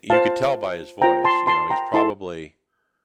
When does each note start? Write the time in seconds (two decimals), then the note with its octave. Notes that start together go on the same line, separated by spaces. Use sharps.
0.10 F4 C5 F5 A5
1.02 F4 C5 G5 A#5
1.24 A5 C6
1.47 A5 C6
1.70 G5 A#5
1.94 E4 A4 A5 C6